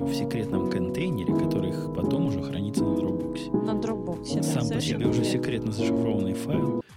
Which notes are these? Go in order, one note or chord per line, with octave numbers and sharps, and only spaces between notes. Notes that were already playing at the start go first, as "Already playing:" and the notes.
Already playing: C#3 E3 A#3 C#4 E4
F#3 B3 E4
D#3 G#3 B3 E4
C#3 G#3 C#4
E3 G#3 B3 D#4
B2 G#3 D#4
D#3 A#3 C#4
B2 G#3 D#4
A#2 A#3 C#4 E4
A#2 G#3 B3 E4